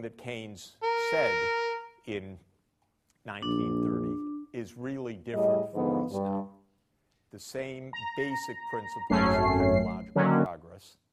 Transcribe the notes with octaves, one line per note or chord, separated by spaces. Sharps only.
A#4
A#1 D4
A2 G3 G#4 D#5
G#2 D3 F3 B3
G2
A#5
G#1 F#2 A3 C#4 C7
D3 D#3 F#3 A#3 C#4